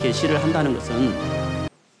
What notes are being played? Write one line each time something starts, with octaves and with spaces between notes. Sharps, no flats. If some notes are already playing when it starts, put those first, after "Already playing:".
Already playing: G2 D3 D5
C#5
D#2 D#3
D5
F2 C3 D#3 D#5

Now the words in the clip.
계시를 한다는 것은